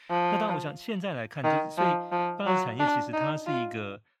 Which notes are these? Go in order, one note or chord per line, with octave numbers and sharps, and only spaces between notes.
F3
D#3
F3
F3
F#3
D4
D#4
F4